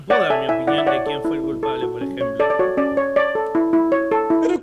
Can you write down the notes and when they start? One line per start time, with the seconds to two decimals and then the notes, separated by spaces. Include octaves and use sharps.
0.10 C#5 D5 F#5
0.30 A4 E5 G#5
0.49 E4 E5 G#5
0.67 E4 D5 F#5
0.78 E5
0.87 C#5 D5 F#5
1.06 A4
1.25 E4
1.44 E4
1.63 A4
1.82 F#4
2.01 C#4
2.21 C#5
2.40 A4 D5
2.50 D5
2.59 F#4 C#5
2.77 C#4 D5
2.97 C#5
3.16 C#5 D5
3.35 A4
3.55 E4
3.73 E4
3.92 C#5
4.11 A4
4.30 E4